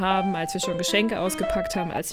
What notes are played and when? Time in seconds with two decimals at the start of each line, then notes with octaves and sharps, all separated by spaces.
0.11 G5
0.63 C5
0.88 E4
1.26 D#4
1.43 E5
1.74 G#5